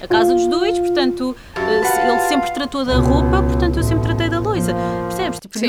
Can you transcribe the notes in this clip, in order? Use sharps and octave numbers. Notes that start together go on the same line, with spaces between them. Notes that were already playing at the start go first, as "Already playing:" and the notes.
F4
F#2 F#4 G4 F5 A5
F4 B4 F#5
C#2 B2
A1 B2
F3 A#3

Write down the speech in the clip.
A casa dos dois, portanto, eh, ele sempre tratou da roupa, portanto, eu sempre tratei da louça. Percebes? Tipo, Sim.